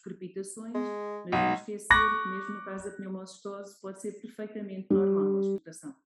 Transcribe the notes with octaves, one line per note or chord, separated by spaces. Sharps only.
G#3
B1 D#4
C#6 D6 F#6 A#6
G3